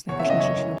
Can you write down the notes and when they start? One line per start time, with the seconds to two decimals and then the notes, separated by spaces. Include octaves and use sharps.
0.09 E2 C#5
0.19 E5
0.25 C#3 E3
0.30 D#5
0.40 F#2 C#5
0.56 E3